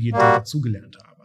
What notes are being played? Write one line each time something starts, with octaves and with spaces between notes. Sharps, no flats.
G3 A#3 F#4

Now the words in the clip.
jeden Tag dazugelernt habe.